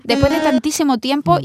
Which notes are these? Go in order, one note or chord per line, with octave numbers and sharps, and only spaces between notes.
C#4
D#4
D#4